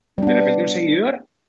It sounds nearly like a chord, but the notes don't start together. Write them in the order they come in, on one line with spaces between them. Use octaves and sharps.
G3 D4 B3